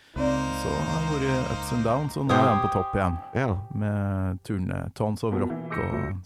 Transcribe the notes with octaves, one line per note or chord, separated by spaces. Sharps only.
C#2 C#3 A#3 C4 D#4 C5 D5
G4 C5 G#5 D#6
B2 F3 A#3 B3
E3
D6 E6 G6 A#6 C#7
F3 A3 F#4